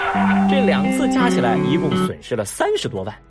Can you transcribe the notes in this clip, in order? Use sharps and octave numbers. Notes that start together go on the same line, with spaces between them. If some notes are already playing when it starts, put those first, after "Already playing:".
Already playing: G4
G2
G4
C4
F#3
D3
F#3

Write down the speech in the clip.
这两次加起来一共损失了三十多万。